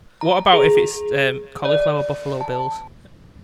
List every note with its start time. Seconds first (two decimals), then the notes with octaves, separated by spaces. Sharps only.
0.21 A#5
0.53 G#4
1.65 D5
2.41 A5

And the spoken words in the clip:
What about if it's um, cauliflower Buffalo Bills?